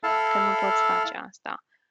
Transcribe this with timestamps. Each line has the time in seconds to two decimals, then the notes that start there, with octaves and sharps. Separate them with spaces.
0.03 E4 A4 F5 A5